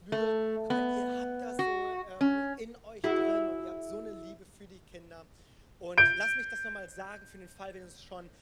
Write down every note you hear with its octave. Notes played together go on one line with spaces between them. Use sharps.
A3
B3
F#4
C#4
E4 F#4 G#4
G6 D7